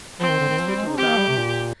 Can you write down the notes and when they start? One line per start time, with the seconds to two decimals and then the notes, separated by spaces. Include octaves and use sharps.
0.20 F3 C4
0.29 D#3
0.40 D3
0.49 D#3
0.59 F3
0.68 G3
0.78 G#3
0.88 D#4
0.98 C4 G4
1.08 A#3
1.18 G3
1.28 C3
1.37 A#2